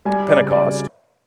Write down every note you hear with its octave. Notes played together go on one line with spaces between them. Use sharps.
G3 G#5
D5
C#3
D5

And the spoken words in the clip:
Pentecost,